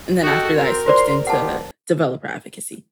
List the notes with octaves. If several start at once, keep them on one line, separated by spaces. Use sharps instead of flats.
F#4 G4 A4 D#5 G5
C4 A#4
F4 C5 D5 C6
B3 F4 G4 F#5 A5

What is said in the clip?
And then after that, I switched into developer advocacy.